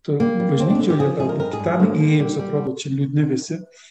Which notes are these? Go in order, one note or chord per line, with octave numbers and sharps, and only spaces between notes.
G3 A#3
G3
D#2 C4
D4
D3
G4
F3 G#4
G#3 G#4
A#4
G2 A#4
G#4
G2
G#4
D3 A#3
D3
G3
G3